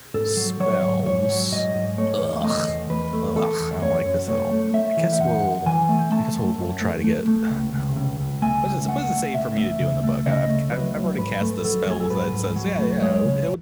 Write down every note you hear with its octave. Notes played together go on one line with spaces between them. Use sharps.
G#2 A4
F#3
F#3 C#5
G#2
G#2 C#5
F#3
G#2 D#5
G#2
A3 C#5
E2
A3 D#5
E2
E2 B4
A3
A3 A4
E2
F#2 C#5
F#2
A3 C#5
A3
A3 E5
E3
E5
F#2 F#5
F#2
E3 G#5
A3
A3 A5
F#2
F#2
A3
A3
A3
C#2
C#2
C#2
C#2
A3 G#5
C#2
A3 F#5
A3
C#2 E5
A3
C#3
A3
C#3 D#5
A3
F#3 B4
F#3
G#2 B4
A3
F#3 A4
F#3 G#4
A4
G#2 B4
G#2
F#3
A3
G#3 C#5
C#3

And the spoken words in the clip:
spells. Ugh. Ugh. I don't like this at all. I guess we'll I guess we'll we'll try to get no. What does it, what does it say for me to do in the book? I- I've, I've, I've already cast the spells that says, yeah, yeah, it would, would